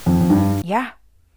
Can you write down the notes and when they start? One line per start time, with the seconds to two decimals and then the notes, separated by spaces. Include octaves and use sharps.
0.06 F2
0.21 F2
0.30 G2